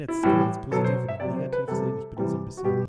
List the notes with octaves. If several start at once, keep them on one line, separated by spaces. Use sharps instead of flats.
E4
A2 E3 G3
B2 F#3 A4
C5
E5
C3 F#3 D5
C5
B4
C3 G3 A4
C3 E3 G3
F#4
B2 G3 G4